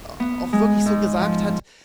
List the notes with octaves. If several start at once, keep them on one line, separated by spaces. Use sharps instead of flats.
B3
G#3
G#2
F3